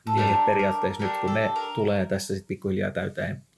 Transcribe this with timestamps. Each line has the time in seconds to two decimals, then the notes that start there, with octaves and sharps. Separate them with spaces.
0.07 A4
0.17 A3 D4 G4 A#4
0.59 A#4
0.99 A3 D4 G4 A#4
1.28 A4
1.56 A#4